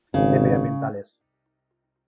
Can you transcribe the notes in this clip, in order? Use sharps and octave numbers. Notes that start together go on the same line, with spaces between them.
G#1 C#3